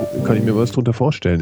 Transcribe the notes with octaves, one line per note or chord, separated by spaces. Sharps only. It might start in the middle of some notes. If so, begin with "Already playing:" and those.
Already playing: D5
C3 G3 A#3
G2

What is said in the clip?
Kann ich mir was drunter vorstellen?